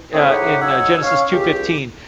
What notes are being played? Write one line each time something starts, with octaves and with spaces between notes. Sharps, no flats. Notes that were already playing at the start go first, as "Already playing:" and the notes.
A3 C4 C#4 E4 G#4 A4
A2 C#3 D#4 G4 F#5
F#3 D#4 F#5 G#5 E6
C#4 F5
C#2 G4